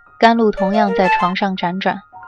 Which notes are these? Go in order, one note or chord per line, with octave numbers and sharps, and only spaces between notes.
D5
F5
A#4
A5
C6